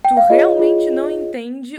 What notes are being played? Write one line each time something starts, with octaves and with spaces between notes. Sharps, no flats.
G5
F5
F4 G#4 C#5 D#5
F4 G#4